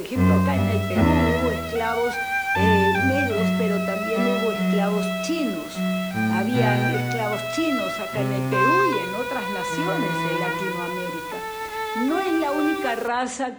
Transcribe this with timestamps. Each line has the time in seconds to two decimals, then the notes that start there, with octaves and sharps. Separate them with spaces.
0.16 F#2 C5
0.55 G2 E5
0.95 E2
1.75 F#5
2.15 G5
2.55 F#2 A5
2.95 G2 G5
3.35 F#3 E5
4.15 G3
4.55 F#3
4.95 E5
5.34 E5
5.74 F#3 E5
6.13 A2 G5
6.53 B2 G5
6.94 F#5
7.33 E5
8.13 C3
8.53 C5
8.92 B4
9.72 E3
11.31 A4
11.71 A4
12.11 G4
12.51 G4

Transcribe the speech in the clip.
ejemplo, acá en el Perú hubo esclavos eh, negros, pero también hubo esclavos chinos. Habían esclavos chinos acá en el Perú y en otras naciones de Latinoamérica. No es la única raza